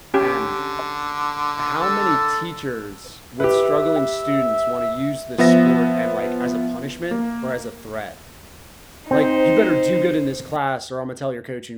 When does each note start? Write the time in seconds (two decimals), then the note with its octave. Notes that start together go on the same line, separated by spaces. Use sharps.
0.14 D3 C#4 G4
1.80 A4
3.40 G4 B4 E5
5.38 F3 B3 E5 A#6
7.11 A#3
9.11 C4 D#4 C5